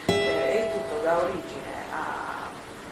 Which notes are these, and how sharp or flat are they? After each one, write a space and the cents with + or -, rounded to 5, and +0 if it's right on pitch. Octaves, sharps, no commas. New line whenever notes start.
G#4 -40 E5 +0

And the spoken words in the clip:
eh, e il tutto dà origine a